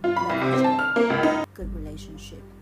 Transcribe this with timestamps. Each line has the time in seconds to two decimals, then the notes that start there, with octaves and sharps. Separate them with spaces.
0.04 F4
0.16 B5
0.30 C2
0.41 C3
0.53 C4
0.64 A5
0.79 F6
0.96 A#3
1.10 C#2
1.23 D#4